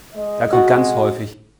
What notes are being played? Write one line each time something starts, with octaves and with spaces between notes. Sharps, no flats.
G#3 D#5
F#4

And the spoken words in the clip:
Dann kommt ganz häufig